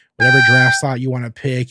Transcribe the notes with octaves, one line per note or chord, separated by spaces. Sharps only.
G5